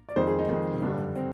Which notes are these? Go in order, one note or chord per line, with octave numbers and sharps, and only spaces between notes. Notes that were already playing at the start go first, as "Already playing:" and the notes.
D5
F2 D#3 G#3 C5
G#4
D#4
F2 D#3 G#3
G2 D3 G3 D4
C4